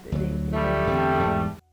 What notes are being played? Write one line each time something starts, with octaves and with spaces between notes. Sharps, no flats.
D2 F#3
G3 A3
E2 D3 C4
E2 G#2